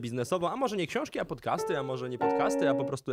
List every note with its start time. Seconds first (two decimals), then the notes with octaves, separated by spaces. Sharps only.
1.58 A4
2.21 C#4 A#4 F#5 A5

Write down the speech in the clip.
biznesowo, a może nie książki, a podcasty, a może nie podcasty, a po prostu